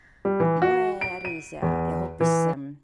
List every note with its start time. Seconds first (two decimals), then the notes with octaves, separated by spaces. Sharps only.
0.25 G3
0.40 E3
0.62 F#4
1.01 D7
1.25 D#7
1.62 E2
2.20 E3